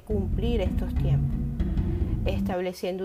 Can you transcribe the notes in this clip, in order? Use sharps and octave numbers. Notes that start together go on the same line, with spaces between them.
F1
E2
D3
B3
C#3
D#2
B3
E4
F2
G#2
G#3
G2